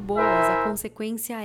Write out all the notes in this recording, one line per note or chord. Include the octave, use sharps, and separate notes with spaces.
E4 A#4 C5 E5 G#5